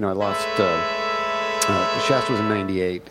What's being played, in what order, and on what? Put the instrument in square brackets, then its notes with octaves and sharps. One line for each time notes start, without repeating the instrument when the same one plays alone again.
[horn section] G#3 A3 A4 B4 C#5 E5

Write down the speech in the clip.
know, I lost. Uh, uh, Shasta was in '98,